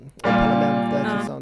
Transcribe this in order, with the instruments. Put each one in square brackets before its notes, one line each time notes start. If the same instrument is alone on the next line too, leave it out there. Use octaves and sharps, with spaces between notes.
[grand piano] A#2 G3 A#3 F4